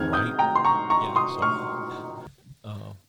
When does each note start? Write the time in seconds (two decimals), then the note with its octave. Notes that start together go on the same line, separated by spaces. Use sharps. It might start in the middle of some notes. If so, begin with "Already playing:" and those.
Already playing: G#2 D#3 G#3 C4 F6 G#6
0.13 D#6 G6
0.39 G5 A#5
0.55 C6
0.65 A#5 C#6
0.90 A#5 C#6
1.16 C6 D#6
1.42 C#6 F6